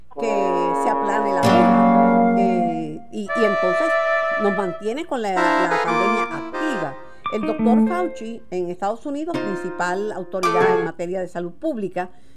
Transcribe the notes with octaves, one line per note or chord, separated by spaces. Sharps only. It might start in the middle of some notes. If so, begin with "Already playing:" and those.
A#2 C#3
F#3 G3 A#3 F5
D5 E5
D4 E4 C5 E5 F5 A#5
G#4 A4 B4 F5 G#5 A#5
A#3 F4 D6
E4
D#4 F4 G4 C5 D#5
D6
D#4
A3
C5
D#4 F4 C5
A3 D6
F3 F#4 G#4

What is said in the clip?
que se aplane la curva. Eh, y, entonces nos mantiene con la, pandemia activa. El doctor Fauci en Estados Unidos, principal autoridad en materia de salud pública,